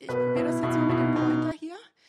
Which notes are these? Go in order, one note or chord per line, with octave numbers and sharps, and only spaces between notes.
B2 B4
B2 E4
B2 E4
D#4
B2 E4
D#4
B2 D#4